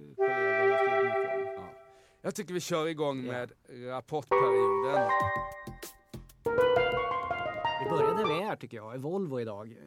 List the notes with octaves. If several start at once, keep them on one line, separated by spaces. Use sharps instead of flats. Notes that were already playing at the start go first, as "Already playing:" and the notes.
G4 E5
G4 B4 A#5 B5 C#6 D6
D5 G5
C6 A#6
A#4
B4
F5
C#6
C6
F5
D#5
A#5
G#4
A4
D6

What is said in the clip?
kollegor har skrivit mycket om. Ja. Jag tycker vi kör igång med rapportperioden. Vi började med här tycker jag, i Volvo idag.